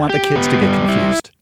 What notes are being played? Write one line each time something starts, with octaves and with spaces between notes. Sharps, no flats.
G4
B3
G3
E4